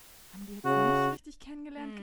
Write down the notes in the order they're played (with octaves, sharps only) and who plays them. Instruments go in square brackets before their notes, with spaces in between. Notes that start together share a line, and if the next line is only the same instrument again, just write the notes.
[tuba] C#3 [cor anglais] F#4